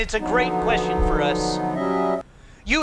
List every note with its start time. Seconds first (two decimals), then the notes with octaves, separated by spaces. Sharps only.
0.19 D3 F3 F#3 B3 D#4
1.75 F#3 G3 C#4 D#5 E5